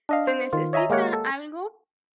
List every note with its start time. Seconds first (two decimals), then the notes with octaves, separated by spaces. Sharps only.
0.09 D4 D#5 F5
0.27 C5
0.53 D#3 F4
0.73 C#5 D#5 E5 G#5 A#5
0.90 G#3 A#3 G4 A#4 C#5 F#5
1.13 A4